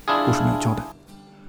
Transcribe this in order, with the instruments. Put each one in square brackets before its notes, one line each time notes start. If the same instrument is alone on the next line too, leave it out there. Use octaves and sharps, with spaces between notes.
[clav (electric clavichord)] D4 E4 F4 G#4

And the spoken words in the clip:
故事没有交代。